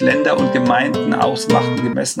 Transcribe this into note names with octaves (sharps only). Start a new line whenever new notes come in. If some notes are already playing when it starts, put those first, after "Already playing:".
Already playing: C5
D3
G3
B2
A3
A3
B2 A#4
B2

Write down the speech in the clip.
Länder und Gemeinden ausmachten gemessen